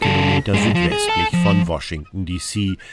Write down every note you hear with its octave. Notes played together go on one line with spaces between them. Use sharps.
C#3 A4
G2 G#3
F3
G#4
A4 A5
F3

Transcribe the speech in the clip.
Kilometer südwestlich von Washington, D.C.